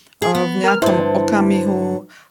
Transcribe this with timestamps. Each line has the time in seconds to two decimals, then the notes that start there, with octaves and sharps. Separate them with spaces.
0.22 G#4
0.35 B3
0.64 A#4 F6
0.82 G2 D3 E4 C5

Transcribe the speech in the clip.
v nejakom okamihu